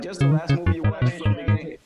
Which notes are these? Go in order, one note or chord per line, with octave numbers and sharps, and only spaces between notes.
C#3
D#3
C#3
F#2
G#2
B2
G#2
G#2